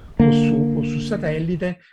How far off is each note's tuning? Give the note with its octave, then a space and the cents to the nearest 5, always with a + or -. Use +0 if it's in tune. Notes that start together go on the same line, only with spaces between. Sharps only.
D3 +0 A#3 -15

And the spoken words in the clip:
o su, o su, satellite.